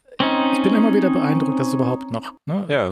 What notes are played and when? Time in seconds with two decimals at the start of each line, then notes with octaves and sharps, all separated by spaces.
0.20 C4 C#4 D#4